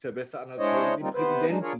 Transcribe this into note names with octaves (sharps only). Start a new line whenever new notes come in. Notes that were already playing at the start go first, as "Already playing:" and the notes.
G#3 D4 E4 C5 C#5 D#5
G3 A#3 C4 D#4 F4
C3 B3 B4 C5
G#3 D4 D#4
D4 F4 G#4 A#4 C#5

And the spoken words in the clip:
da besser an, als heute den Präsidenten